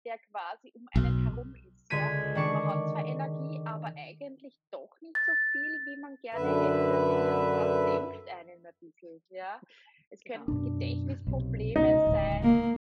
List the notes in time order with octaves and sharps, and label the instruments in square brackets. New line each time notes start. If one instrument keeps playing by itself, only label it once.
[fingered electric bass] B1
[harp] C#2 D3 G#6 B6 D#7
D#3 D4 C#6 D6
[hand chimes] A6
[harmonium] F#2 D3 B4 E5
[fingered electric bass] F#2 B2 D4
B1 C3
[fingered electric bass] C#2 B2 [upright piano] D#4
[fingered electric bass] D1 C#2
[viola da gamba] A#3